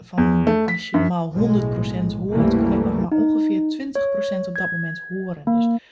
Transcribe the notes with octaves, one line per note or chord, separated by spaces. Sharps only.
E2
A3
B6
F#2
B1 A2 G#3
C2 F#2 E3 G3 A3 A#3
D#4
C#5
G#6
A#3